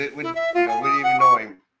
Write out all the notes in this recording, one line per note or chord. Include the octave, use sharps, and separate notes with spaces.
E4
E5
F4
G#5
D#6
F#5
C#6